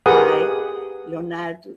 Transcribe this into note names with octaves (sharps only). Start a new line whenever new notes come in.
G4 G#4 A#4 B4 F#5 D#6